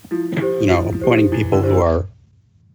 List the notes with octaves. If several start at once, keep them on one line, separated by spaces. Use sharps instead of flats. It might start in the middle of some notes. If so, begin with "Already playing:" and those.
F3 E4
G4 C5
F3 E4
G4 C5
E3 E4
D3
G4 C5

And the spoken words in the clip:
you know appointing people who are